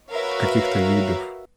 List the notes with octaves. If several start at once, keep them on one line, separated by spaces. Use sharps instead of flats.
F#4 A#4 B4 C#5 E5 F5